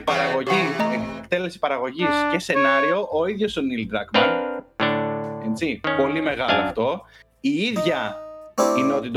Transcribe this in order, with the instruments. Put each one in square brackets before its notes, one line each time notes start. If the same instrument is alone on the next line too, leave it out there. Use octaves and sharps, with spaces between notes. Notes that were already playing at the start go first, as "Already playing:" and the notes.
[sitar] E2 C#3 G3 [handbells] C#6
[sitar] C3 E3 [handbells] G4 F#5
[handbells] A3 D#5 A#5
[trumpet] D4
C#5
[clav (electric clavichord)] C4 D4 A#4 B4 F5
A2 D3 D4
D#3 C#4
F#2 D4 F5 G#5
[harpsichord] D#4
A3 C4 D4 E4 G4